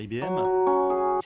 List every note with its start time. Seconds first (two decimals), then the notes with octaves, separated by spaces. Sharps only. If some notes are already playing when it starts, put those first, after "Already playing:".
0.22 F#3
0.44 F#3
0.67 C#4
0.90 G#4